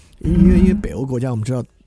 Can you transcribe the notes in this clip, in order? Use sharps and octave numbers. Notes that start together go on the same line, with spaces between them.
F3
F#3
B3
G#3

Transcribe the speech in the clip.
因为因为北欧国家我们知道。